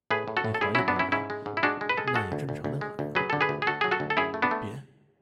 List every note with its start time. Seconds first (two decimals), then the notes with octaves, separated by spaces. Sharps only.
0.11 A2 G#4 B4
0.28 A2
0.37 F#4 A4
0.44 A2
0.54 A4
0.61 A2 E4 G#4
0.75 F#3 C#4 E4
0.88 B3 D4
0.96 F#3 C#4 E4
1.12 G#2 C#4 E4
1.30 G#3
1.46 G#2
1.57 E4
1.63 G#3 D4 F#4
1.81 G#3
1.89 B4
1.97 G#3 A4
2.08 G#4
2.14 G#3 F#4 A4
2.32 D2
2.49 D2
2.64 D2
2.81 G#3
2.99 D2
3.15 F#3 G#4 B4
3.30 D3 A4
3.41 G#4 B4
3.49 D2
3.62 G#4
3.67 D2 F#4 A4
3.81 F#3 G#4
3.91 F#4 A4
4.00 D2
4.10 A4
4.17 F#2 E4 G#4
4.34 A3
4.42 B3 D4
4.51 A3